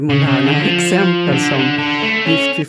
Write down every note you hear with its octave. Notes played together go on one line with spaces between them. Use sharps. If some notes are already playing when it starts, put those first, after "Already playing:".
C#3
C#3
D3
F3
D3
C#3
D3
D3
A3
C#4